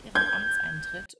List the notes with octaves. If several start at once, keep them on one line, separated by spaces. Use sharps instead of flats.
G6 G#6